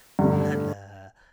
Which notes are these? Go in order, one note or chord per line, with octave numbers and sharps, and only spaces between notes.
G2 D3 A3